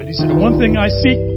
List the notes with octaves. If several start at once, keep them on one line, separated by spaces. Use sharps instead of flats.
D#3 D#4 F4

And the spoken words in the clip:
it. He said, The one thing I seek,